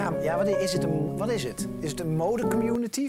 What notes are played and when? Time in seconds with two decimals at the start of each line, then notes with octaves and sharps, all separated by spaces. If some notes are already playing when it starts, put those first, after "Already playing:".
Already playing: C#3 F3 G#3
0.11 C#5
0.32 D5
0.53 C#5
0.75 C#3 F3 G#3
1.59 B2 G3
2.43 B2 G3 A4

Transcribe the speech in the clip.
Ja, ja wat, is het een, wat is het? Is het een mode-community?